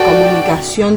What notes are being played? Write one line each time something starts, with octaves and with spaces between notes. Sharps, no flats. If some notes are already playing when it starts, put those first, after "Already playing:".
Already playing: F#4 A4 D5 G5